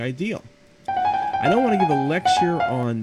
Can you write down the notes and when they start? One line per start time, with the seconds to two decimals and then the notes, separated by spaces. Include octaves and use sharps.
0.88 G5
0.97 F#5
1.05 G#5
1.14 G5
1.22 G#5
1.33 G5
1.45 F5
1.57 G5
1.68 F#5
1.80 G#5
1.91 G5
2.25 F#5
2.37 G#5
2.60 F5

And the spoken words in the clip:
ideal. I don't want to give a lecture on